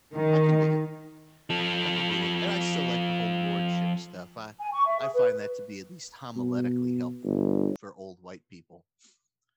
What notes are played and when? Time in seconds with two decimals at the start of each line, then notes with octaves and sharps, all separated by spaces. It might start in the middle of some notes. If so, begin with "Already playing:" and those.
0.15 D#3
1.50 F3 A4
4.59 G#5
4.73 C#6
4.86 E5
4.99 G#4
5.13 B4
6.37 B2
7.25 G1